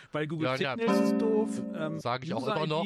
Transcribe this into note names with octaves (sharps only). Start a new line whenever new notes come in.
G3 A3 C#4 G4 C5 D5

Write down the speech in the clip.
Weil Google ja, Signals ja. ist doof, ähm, Sag ich User auch immer noch.